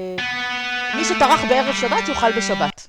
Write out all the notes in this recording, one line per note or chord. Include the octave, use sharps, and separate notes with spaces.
B3
A3
G3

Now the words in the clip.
מי שטרח בערב שבת, יאכל בשבת.